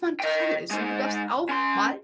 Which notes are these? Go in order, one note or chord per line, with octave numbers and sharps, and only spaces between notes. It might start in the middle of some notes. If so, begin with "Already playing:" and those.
D#5 G5
G#3 D#4
C#4 C6